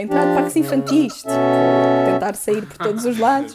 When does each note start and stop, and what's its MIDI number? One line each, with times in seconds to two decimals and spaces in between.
0.09 0.47 53
0.09 0.47 62
0.09 0.47 67
0.52 1.04 49
1.26 2.17 47
1.26 2.17 61
1.26 2.17 69
1.26 2.17 76